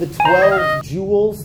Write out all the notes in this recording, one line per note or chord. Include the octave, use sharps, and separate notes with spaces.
G#5
C5 A#5
D#5
F5
D#5